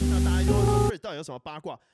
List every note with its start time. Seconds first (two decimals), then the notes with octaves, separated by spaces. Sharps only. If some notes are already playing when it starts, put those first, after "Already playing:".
Already playing: D2 D3 G3 B3 G4
0.48 B1 A#2 G3 C4 G#4
0.58 G4
0.68 G#4